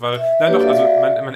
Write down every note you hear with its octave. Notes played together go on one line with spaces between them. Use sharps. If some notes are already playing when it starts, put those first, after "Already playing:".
E5
A#3 D4 G4 B4 C#5
F#4 A4 D5 E5 F5